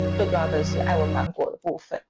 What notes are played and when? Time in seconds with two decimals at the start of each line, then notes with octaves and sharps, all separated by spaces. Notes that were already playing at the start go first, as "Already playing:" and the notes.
Already playing: F#2 D#3 F#3 C#5
0.25 C#5